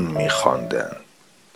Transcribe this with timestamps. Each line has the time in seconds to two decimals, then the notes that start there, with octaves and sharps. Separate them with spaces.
0.15 C#5 E5
0.52 D5